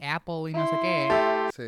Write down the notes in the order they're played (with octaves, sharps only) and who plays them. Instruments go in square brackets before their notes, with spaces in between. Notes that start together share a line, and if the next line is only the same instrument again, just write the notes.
[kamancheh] E4 C6
[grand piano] A3 G4 [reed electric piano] E5 A5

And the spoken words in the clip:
Apple y no sé qué, Sí.